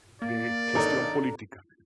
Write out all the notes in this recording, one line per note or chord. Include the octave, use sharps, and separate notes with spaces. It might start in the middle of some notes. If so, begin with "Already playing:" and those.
A#3 D5
G#1 D4 D#4 A4 C#5 A#5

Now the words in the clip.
de gestión política.